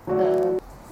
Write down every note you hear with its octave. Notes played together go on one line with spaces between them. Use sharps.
F#3 A3 F#4 D5